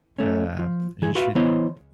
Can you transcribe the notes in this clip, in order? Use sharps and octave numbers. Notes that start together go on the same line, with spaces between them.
A3 C#4
F3
E3 G#4
F4 F#4 B4 E5 F5
E3 B3 E4 C5 C#5 D#5